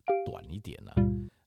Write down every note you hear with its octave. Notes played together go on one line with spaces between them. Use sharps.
G4 F5 D7
C#2 G2 A#2 G3 F4